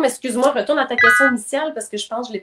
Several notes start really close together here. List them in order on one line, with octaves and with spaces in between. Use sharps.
B6 G#6 D#6 F#6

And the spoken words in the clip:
Mais excuse-moi, retourne à ta question initiale parce que je pense que je ne l'ai